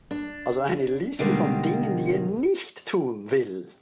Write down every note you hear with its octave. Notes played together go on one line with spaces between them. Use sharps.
D4
B2 D3 D#3 G3 G#3 A#3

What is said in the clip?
Also eine Liste von Dingen, die er nicht tun will.